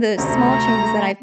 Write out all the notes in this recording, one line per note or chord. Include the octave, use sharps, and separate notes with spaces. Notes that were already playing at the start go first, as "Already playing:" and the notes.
D2 C3 A3 A#5